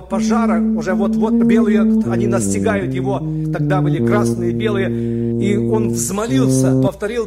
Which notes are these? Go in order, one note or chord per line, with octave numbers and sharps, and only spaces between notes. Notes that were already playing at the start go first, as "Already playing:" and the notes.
A3
A3
A#3
A3
A#2
G2
C3
D#3
D3
A#2
A#2
C3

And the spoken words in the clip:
пожара, уже вот-вот белые, они настигают его, тогда были красные, белые, и он взмолился, повторил